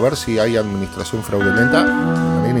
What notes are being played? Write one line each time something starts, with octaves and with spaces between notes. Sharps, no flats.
B3
D4
E3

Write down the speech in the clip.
ver si hay administración fraudulenta de manera